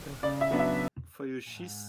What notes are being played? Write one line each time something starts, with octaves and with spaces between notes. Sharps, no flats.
C#3 D5
E5
F#3 B3 D4
E5